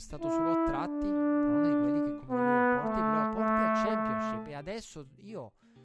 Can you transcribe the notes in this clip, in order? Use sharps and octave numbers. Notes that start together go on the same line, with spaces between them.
E4
D4
B3
A3
A3
A3